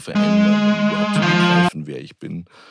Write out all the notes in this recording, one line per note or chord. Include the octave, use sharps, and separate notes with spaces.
G#3
D#3
F3